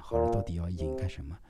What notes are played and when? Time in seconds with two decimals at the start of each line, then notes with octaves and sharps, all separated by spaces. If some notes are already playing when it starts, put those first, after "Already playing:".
0.12 A#2
0.78 C3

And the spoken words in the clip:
好人到底要掩盖什么？